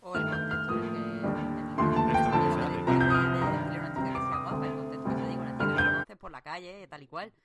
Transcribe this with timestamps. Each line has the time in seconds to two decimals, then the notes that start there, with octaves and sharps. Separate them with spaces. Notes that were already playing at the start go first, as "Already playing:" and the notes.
0.14 G2 D#3 A3 F6
0.32 G6
0.51 F6
0.69 A2 F3 A#3 D#6
1.23 D#2 D3 G3 D4
1.78 D#2 D3 F3 A3 C6
1.96 A5
2.14 G5
2.33 F2 D3 F3 A5
2.87 C2 C3 F3 A#5
3.01 G6
3.10 D#6
3.15 F6
3.41 G2 D#3 G3 D4 A#5
3.96 C3 G3 C4 A#5
4.15 D6
4.32 D#6
4.51 D2 D3 A3 C4
5.05 D2 C3 G3
5.59 G2 D3 G3 F6
5.78 G6